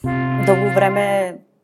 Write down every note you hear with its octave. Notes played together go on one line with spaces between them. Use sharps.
C3 F4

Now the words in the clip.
дълго време